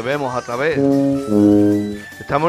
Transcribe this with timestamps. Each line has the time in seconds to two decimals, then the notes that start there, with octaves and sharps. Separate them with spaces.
0.74 C#3
1.28 G#2